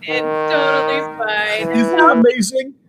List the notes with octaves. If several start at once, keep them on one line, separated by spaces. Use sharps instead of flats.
D#3
E3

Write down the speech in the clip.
It's totally fine. Isn't it amazing